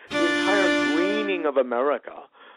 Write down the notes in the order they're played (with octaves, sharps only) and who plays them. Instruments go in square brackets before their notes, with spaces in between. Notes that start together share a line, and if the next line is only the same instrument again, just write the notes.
[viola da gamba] D4 F4 D5